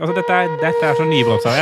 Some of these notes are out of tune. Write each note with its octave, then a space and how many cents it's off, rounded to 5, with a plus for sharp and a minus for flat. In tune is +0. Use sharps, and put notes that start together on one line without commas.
A#4 +40
A#4 +20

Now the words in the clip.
Altså, dette, er, dette er så nybrottsarbeid.